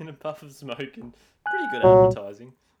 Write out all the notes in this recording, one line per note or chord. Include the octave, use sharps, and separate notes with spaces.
G#5 F#6
C2 A#2 F#3